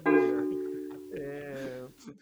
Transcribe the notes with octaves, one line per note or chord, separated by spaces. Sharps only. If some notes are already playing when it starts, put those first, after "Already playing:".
D4 F#4 G#4 A4